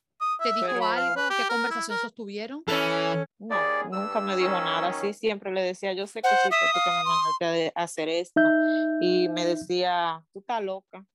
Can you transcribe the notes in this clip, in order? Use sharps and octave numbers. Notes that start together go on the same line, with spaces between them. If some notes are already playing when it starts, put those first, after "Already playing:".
D#6
E5
G#4
B5
F5
B4
G4
A#4
E4
A#4
E3 C#4 A4
D#2 G#4 D5
G2 E6
D#3 F#3 C#4
C5 F#5
E5 D#6
F5
C6
D#4 E5 G6